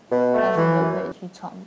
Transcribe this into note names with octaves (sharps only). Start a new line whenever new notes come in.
B2
A3
E3
F#2